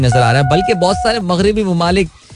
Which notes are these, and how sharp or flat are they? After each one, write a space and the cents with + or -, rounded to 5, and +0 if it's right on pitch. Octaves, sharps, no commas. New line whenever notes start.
F#5 -25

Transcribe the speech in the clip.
नज़र आ रहा है बल्कि बहुत सारे मगरबी ममालिक